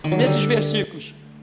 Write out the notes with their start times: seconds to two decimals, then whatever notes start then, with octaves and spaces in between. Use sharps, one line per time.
0.04 D#3
0.12 F#3
0.19 D3
0.26 G3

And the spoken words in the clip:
nesses versículos.